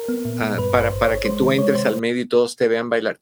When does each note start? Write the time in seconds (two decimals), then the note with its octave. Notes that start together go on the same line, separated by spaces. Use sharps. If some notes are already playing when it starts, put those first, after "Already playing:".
Already playing: A#4
0.08 B3
0.25 A#2
0.42 A#2
0.58 G2 B4
0.75 G#1
0.81 C5
0.92 G#1
1.03 C#5
1.08 G#1
1.25 G#3 C5
1.42 D#3
1.58 G#3 C#5
1.75 C3 C5